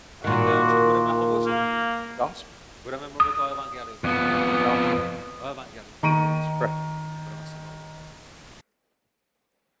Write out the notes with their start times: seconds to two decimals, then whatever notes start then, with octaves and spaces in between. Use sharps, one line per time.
0.24 A#2 D#3 F#4
1.46 A#3
3.20 D#6
4.04 F2 B3
6.03 D#3 A#5 C#6 D7 D#7